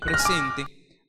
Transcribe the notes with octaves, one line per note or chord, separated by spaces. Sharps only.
F#6
A#6
F6
G#5
D6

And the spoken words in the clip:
presente,